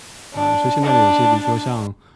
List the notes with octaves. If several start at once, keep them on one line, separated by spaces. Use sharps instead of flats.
D4
D4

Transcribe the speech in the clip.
啊，所以现在的有些，比如说像